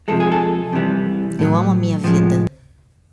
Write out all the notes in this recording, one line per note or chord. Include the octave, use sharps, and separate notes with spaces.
C3 F3 G#3 A4
G#4
A4
C3 E3 G3
A2 F#3
A2 F3 G#3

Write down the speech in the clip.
Eu amo a minha vida.